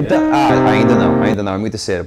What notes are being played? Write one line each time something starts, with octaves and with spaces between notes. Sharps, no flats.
D#4
C3
A#3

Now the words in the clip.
Então, ah, ainda não, ainda não, é muito cedo.